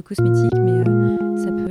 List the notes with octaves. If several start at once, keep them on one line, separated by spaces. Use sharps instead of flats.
A#2 F4
A#2 F#4
G#3 F4
G#3